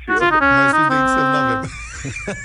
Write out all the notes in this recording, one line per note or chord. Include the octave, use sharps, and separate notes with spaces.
F#4
F4
D#4
C#4
D#4
C4